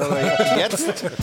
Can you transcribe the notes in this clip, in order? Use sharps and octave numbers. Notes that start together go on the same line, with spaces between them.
E5 F#5